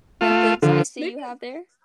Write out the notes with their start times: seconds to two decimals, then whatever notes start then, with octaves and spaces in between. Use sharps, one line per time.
0.21 A3 F4
0.62 D3 F3